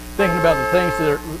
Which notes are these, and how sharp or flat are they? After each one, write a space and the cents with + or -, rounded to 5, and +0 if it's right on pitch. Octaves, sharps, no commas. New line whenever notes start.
A4 -25 C5 +40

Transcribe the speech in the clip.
thinking about the things that